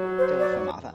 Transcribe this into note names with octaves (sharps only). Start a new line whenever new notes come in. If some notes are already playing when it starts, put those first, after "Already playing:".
Already playing: F#3
C5
D5